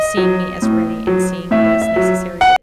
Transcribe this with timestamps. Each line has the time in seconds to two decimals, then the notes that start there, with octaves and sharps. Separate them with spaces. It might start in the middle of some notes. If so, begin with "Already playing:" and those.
Already playing: D#5
0.17 F#3
0.62 A2
1.07 F#3
1.51 A2 E5
1.82 E5
1.96 F#3
2.41 F#5